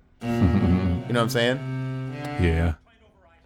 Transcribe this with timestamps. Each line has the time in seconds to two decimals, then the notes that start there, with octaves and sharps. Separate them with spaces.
0.21 A#2
0.57 F#3
0.97 C3
1.49 C3
2.12 D3